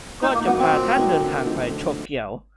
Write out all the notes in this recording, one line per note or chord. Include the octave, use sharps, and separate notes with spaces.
A#2 D#4
A#3
F#3 A#3 B3 D#4 F#4
C4
A#2
F#3 A#3 D#4 F#4
D3
F3 A3 C4 D#4
D3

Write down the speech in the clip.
ก็จะพาท่านเดินทางไปโตเกียว